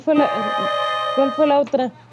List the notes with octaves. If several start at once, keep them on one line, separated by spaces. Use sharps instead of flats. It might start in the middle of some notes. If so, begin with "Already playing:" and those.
C5 D5 D#5 G#5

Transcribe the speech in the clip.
fue la, cuál fue la otra?